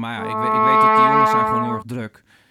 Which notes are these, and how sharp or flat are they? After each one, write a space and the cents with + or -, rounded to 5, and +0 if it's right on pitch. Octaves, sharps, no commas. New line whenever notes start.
A3 -15